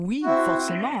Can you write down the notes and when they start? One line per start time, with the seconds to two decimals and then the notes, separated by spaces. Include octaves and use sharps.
0.23 F#4
0.25 E4
0.28 C4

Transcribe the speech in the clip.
oui, forcément.